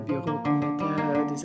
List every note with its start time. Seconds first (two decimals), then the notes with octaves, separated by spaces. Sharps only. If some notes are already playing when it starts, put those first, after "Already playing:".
Already playing: A2
0.09 F3
0.27 A#3
0.45 D3
0.62 D3
0.80 G3
0.98 A#3
1.15 D3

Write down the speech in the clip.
Bureau communautaire des